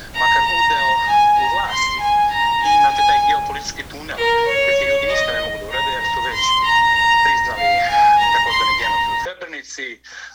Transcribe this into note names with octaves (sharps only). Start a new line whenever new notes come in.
A#5
A#5
A#5
G#5
A#5
C6
G#5
A#5
G#5
G#5
A#4
C#5
D#5
A#5
A#5
C6
A#5
A#5
F5
G#5
A#5
C6
A#5